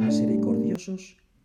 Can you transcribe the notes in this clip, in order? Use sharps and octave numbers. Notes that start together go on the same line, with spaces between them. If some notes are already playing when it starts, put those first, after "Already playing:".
Already playing: A2
D4
G3
A#3